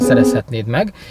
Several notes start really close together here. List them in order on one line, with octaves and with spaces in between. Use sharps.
B3 G#4 C4